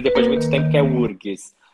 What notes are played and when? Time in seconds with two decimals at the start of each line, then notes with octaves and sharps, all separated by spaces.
0.06 B4
0.15 A#3 A#4
0.37 D#3
0.58 D#3
0.79 A#3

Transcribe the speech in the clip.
depois de muito tempo que é URGS.